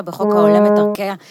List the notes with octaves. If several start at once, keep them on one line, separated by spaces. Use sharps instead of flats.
G#3